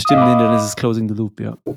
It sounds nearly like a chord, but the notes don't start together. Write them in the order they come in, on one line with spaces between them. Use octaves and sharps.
D#6 F5 D#5 D6 B5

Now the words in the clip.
stimmt Ja. nee, dann ist es Closing the Loop, ja.